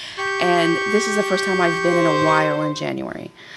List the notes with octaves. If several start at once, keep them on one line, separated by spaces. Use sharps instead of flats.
G4 C#6 G6
C5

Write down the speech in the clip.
And this is the first time I've been in a while in January.